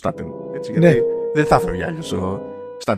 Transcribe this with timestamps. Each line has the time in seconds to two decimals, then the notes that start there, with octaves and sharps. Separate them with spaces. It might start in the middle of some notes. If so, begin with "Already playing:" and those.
0.12 F2 C#3 E3 G3 B4
0.74 A2 F3 G#3 C4 A#4
1.06 A#4
1.37 F2 D3 F#3 B3 D4
1.68 B4
1.99 G2 D#3 G#3 C4